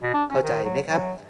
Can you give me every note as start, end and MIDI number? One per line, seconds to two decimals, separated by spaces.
0.03 0.12 47
0.14 0.24 62
0.30 0.43 61
0.43 0.62 51
0.64 0.79 54
0.88 1.12 54